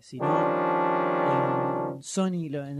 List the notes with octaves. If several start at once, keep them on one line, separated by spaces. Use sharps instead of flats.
D#3 F3 G3 C#4 D4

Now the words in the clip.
si no, en Sony lo, en